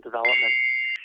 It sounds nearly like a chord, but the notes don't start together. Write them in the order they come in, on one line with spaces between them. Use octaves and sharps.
C7 F7 C#7